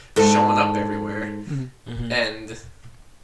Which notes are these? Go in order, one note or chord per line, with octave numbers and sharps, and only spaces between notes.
G#2 A4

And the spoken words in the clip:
showing up everywhere, Mhm. and